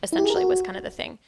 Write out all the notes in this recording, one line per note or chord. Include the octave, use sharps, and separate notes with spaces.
E4
G4
G#4
A#4
F#4